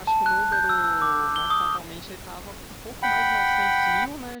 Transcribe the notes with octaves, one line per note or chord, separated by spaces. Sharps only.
A5
F#6
G6
E6
E6
D6
G7
D#6
F#5 G5 B5